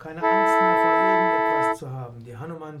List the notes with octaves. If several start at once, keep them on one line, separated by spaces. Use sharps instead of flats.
E4 A4